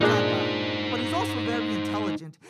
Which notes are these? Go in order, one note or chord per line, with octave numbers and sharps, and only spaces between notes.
A#2 G#3 D4 D#4 C5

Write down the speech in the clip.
cat guy, but he's also very intelligent,